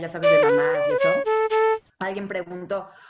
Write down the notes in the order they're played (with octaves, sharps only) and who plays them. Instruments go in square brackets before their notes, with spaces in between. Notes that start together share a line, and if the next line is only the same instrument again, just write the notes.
[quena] D5
A4
B4
D5
B4
C#5
A4
A4